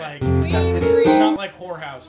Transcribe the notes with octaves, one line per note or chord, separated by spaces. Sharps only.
F2 C3
F2 A4
C#4 A4 A#4
D4 D#4 G#4 C5 E5 G5